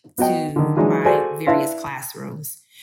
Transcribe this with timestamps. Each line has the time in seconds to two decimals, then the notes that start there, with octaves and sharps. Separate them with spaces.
0.18 B3 F#4 D#5 G5
0.56 D3 D#3
0.77 E3 F#3 G#3 D4 D#4
1.05 F#4 G#4 A4 C5 D5 G#5
1.47 D4 E4 B4 F5 A5 C6